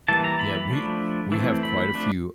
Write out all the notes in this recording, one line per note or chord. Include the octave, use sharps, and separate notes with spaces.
E3 G3 A#3 A5
A#5
B5
F3 A3 D4
E3 A3 C4 E4
B5
F3 A3 D4